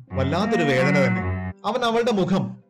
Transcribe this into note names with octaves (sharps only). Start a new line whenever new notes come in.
F#2
A#3
F#3
F#2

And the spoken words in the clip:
വല്ലാത്തൊരു വേദന തന്നെ. അവൻ അവളുടെ മുഖം